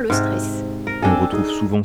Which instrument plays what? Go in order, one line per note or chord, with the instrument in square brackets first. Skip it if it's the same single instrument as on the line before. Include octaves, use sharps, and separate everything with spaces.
[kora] G#2 C3
A#4
[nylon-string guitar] C4 G5 G#5 [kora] D4 A4
[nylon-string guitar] D#4 G#4